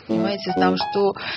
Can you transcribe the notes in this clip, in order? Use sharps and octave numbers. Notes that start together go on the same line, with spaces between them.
A2
E5
F#5
F#2
G#5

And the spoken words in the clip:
Понимаете, там что